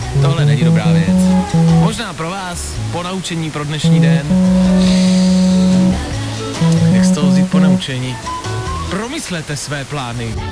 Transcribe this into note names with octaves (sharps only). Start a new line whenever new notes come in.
C#3
D3
E3
E3
F#3
E3
E3
F#3
E3
E3
F#3
F#3
F#3